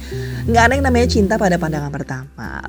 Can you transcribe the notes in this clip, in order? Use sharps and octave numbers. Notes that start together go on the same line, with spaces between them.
B2
E2
E2
F3
F3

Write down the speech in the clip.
Nggak ada yang namanya cinta pada pandangan pertama.